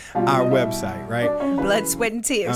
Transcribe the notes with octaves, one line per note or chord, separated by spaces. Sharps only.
B2 G3 F4 F5
D#5
E4 E5
D4 D5
C#4 C#5
F#2 C#3 E3 B4